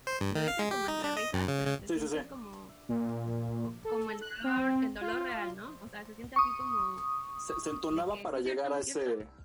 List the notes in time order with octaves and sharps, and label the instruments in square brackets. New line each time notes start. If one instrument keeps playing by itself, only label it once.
[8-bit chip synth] C5
G2
D#3
F5
G#3
G4
D#4
D4
D#5
F#2
C#3
C#3
[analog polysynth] A#2
A4
F#6
C4
F4
[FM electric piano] C#6 D#6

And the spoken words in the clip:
Lo dice como entre risas, pero se Sí, sí, siente sí. como como el dolor, el dolor real, ¿no? O sea, se siente así como Se, se entonaba para llegar a ese,